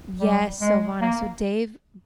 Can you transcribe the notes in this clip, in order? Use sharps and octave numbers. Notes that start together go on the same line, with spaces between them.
G3
G#3
A#3